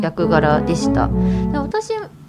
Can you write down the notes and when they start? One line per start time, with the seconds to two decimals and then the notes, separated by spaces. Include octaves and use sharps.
0.19 C#2 C#3 F#3 A3
0.50 G#3 B3
0.81 B1 A2 A3 C#4
1.12 F#3 A3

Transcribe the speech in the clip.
役柄でした。で私